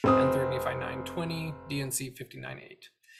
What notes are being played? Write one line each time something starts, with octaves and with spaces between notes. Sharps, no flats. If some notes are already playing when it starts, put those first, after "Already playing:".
F1 C4 D#6